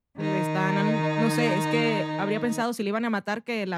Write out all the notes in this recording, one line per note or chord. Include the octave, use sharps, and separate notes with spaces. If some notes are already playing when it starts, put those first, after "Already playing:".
D#3 D#4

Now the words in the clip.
le están, no sé, es que habría pensado si le iban a matar que la